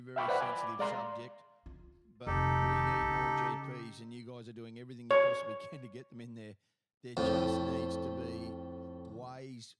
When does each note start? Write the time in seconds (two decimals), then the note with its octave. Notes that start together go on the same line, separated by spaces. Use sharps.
0.16 E5 F5 G5 B5 C#6 D6
0.28 B4 C5 D5 F#5 B5
0.41 G#5 B5 D6
0.79 G#3 D5 F5 A#5 C6
1.66 F4
2.27 F1 D#3 D#4 G4 A4
3.02 C#3
5.11 C#5
7.17 F2 A2